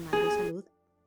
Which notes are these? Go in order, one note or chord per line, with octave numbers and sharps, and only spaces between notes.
G#4